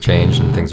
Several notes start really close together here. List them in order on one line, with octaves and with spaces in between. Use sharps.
B2 F3 D3 G#3